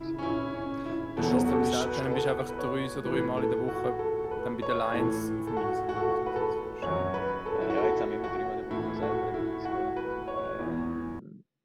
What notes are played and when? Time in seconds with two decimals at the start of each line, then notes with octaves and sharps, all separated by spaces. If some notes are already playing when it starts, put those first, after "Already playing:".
Already playing: C#3 E4
0.18 C#4
0.23 E4
0.54 C#4
0.86 E4
1.17 E2 B2 F#3 A4
1.45 F#4
1.49 A4
1.80 B4
2.11 A4
2.49 B4
2.59 C#5
3.05 A2 E3 B4
3.37 A4
3.68 F#4
3.99 A4
4.24 A4
4.31 B4
4.62 C#5
4.94 A2 E3 A4
5.47 A4
5.57 F#4
5.89 F#4
5.96 A4
6.04 F#4
6.26 B4
6.36 A4
6.82 F#2 F#3 C#5
7.14 B4
7.46 A4
7.62 E4
7.70 F#4
7.77 A4
8.24 F#4
8.70 A2 E3 E4
8.96 A4
9.02 F#4
9.34 E4
9.65 F#4
9.96 B4
10.28 C#5
10.59 E2 E3